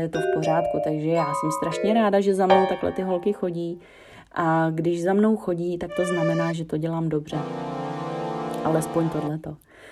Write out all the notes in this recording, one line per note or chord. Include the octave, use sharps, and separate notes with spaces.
F#4 G4 D#5 F5
D5 D#5 F5
C#5 B5 C6 D#6
F4 A4 B4 C#5 D#5
C#5 D5 G5 A#5
D5
D3 E3 F3 A#3 C4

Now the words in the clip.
je to v pořádku. Takže já jsem strašně ráda, že za mnou takhle ty holky chodí a když za mnou chodí, tak to znamená, že to dělám dobře. Alespoň tohleto.